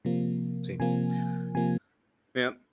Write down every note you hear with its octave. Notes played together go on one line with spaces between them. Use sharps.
C3 F3 A#3
C3 F3 A#3 G#5
C3 F3 A#3 G#5